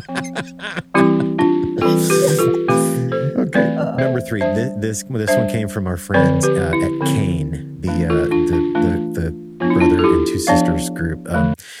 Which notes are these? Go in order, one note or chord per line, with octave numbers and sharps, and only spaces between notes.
F3 C4
E3 G3 C4 E4 G4
D4 F4
E3 G3 C4 F4 A4
G4 B4
B4
F4 A4
E3 A3 C4 G4 B4
A4 C5
E3 A3 C4 B4 D5
C5 E5
G3 D4 C5 E5
G3 D4 C5 E5
D3 F3 C4 B4 D5
G4 B4
E4
D3 F3 C4
E3 A3 D4
F4 A4
D4 F4
D4 F4
E3 A3 D4 F4
F3 B3 D4 F4
E4
D4 F4
A4
E4 G4
F3 B3 D4 D5 F5
D3 F3 A3